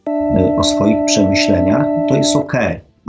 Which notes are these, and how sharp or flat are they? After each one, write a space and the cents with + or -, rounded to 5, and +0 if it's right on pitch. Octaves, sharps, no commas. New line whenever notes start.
D4 +10 E5 +0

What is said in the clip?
y, o swoich przemyśleniach, to jest ok.